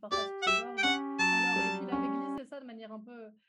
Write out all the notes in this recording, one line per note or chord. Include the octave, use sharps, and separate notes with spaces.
G4 D5
F#5
G4 E5
G5
C#4 F#5
F#3 A5
G3
C#4